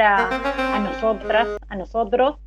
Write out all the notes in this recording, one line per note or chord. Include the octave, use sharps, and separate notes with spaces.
A#3
C4
C#4
C4
G#3